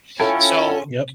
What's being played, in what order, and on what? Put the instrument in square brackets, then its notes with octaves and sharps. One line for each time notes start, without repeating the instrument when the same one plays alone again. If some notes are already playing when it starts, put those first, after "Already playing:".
[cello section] C#4 [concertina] E4 [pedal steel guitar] F4 G5 G#5 [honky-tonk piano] A4